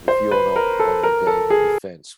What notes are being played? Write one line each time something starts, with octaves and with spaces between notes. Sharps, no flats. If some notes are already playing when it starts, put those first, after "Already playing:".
C5
B4
A#4
A4
A#4
A4
G#4